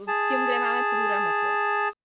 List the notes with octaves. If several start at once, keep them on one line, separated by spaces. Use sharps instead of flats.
G#4 A5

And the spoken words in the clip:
tím, kde máme průramek, jo.